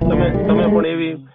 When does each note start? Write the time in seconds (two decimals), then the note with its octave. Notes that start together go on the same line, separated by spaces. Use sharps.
0.01 B1 A#2 E3
0.12 D3
0.34 G3
0.45 G#3
0.56 A3
0.63 G#3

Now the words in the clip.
તમે તમે પણ એવી